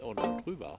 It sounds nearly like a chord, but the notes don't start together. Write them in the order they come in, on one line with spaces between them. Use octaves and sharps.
D4 C5 A#3